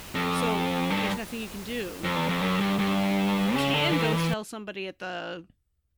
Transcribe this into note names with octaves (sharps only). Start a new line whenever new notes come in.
F2
G2
F2
E2
F2
F#2
G2
G2
C#3
D3
E3
D#3
E3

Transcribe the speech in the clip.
So there's nothing you can do. You can go tell somebody at the